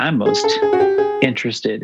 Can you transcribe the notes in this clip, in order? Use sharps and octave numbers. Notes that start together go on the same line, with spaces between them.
G#4
A4
G#4
F#4
G4
G#4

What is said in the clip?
I'm most interested